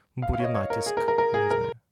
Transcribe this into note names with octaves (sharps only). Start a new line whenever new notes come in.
F5
F5
C#5
D#5
C#5
A#4
G#4
A#4
A#4
A#4
G#4
A#4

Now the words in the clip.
Бурінатіск. Я не знаю.